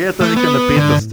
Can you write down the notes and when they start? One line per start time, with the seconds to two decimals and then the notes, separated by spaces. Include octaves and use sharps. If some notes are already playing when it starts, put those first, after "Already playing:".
0.21 A3
0.36 B3
0.76 D3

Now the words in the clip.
je ta neka napetost